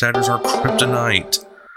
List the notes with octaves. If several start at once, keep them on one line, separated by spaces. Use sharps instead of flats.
G4
C4
A#3
A3
G3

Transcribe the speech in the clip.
That is our kryptonite